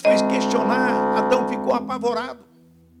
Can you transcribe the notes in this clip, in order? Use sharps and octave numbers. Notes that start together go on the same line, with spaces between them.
D2 G#3 C4 D#5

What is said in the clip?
foi questionar, Adão ficou apavorado